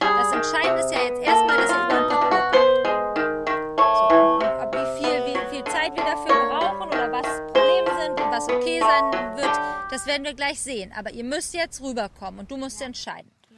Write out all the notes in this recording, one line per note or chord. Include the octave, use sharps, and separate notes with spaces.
G3 G#4
D#3
C3
B3
A#3 A4
A#4
F#3
F4
B2 D#4
D4
B2
F#4
B3 C5
G#3
D#3
D#3
A3 C#5
E3
C3
C3
B3
F#3
D3
D3
A#3 C#5
G3
D#3
D#3
G#3 C5
F3
D3
B3
A3
F#3
D3 G4